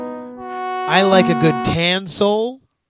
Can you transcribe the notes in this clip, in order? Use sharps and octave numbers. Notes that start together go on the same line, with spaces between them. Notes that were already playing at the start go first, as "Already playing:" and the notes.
Already playing: B3 D#4
F#4
A#3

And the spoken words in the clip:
I like a good tan sole,